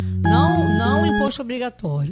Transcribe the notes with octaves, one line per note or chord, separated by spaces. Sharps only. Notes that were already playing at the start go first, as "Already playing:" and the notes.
Already playing: F#2
E3 G#5
F#2
G#3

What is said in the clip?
Não, não imposto obrigatório.